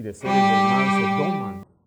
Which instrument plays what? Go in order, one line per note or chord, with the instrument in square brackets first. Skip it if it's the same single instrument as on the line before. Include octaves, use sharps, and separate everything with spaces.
[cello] G3 G4